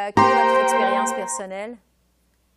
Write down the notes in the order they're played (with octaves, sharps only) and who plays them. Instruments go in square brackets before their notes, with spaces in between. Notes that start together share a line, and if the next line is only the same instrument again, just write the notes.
[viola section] A#3 C5 G5 [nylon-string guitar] G4 [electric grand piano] A#5 C6